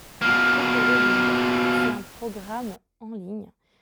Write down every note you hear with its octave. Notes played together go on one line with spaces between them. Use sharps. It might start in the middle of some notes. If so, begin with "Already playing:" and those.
B2 A#3